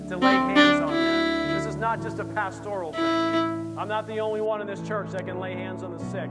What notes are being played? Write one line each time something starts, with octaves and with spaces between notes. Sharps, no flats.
C4
D4
E4
E4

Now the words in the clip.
and to lay hands on them. This is not just a pastoral thing. I'm not the only one in this church that can lay hands on the sick